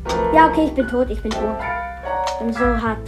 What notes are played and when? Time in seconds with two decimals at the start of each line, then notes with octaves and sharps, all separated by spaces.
0.05 F3 A3 C4 G4 A#4 B4
0.80 F#6
1.32 C4 G4 A4 E5 G5
1.59 F5 B5 F6 A6 C#7 D7
2.03 C#5 D5 F#5 A#5
2.55 F5 D6 E6 G#6 B6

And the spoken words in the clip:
Ja, okay, ich bin tot. Ich bin tot. Ich bin so hart